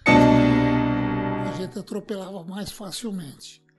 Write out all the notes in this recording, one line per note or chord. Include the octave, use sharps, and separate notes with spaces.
C2 B2 D4 D#5 A5 C#7